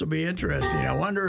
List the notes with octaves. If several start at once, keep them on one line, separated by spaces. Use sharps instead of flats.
G1 C#2 G#2
G4 A#5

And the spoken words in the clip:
will be interesting. I wonder